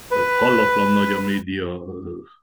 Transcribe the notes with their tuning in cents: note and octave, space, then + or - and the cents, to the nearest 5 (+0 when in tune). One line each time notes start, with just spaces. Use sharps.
B4 +5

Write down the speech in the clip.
Hallatlan nagy a média